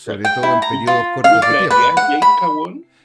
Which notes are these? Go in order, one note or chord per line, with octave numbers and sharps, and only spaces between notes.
G5
E4
A#5
F4
F5
D5
B4
F#5
B5